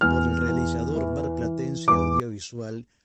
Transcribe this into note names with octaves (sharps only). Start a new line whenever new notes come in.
E2 F6
E2
E3
E3
E2 D6